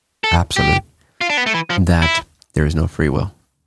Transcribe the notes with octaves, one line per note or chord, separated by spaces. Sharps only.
A4
G4
F4
D4
B3
A3
E3
F3
E4